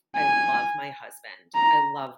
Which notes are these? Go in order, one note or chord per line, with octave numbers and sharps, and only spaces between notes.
G#5
A#5